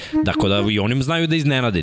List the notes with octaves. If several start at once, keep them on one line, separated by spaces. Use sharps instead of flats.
D#4
D#4
F4